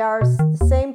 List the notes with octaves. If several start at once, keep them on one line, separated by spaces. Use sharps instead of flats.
B2
D#3
D#2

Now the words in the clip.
are the same